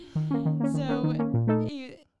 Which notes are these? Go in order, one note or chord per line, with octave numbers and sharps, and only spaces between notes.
D#3
A#3 C#4
D#3
A#3 C#4
D#3
A#3 C#4
D#3
A#3 C#4
A#2
A3 D#4 A4